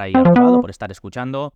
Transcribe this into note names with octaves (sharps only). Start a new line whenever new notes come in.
C4
F3
B3